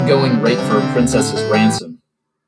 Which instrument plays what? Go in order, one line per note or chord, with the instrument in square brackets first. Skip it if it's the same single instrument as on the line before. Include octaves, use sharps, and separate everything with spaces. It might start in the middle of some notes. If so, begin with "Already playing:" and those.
Already playing: [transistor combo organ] E3 [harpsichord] F#3
[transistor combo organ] C4
D3
[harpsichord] E3 [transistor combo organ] G3
[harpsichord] C3
[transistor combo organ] D3
[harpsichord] C3
[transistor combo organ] C4
D2
[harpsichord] C3
[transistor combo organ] A2 [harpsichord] D3
[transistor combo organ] A2 [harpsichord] A3
[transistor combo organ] E3 [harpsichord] G4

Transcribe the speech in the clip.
going rate for a princess's ransom?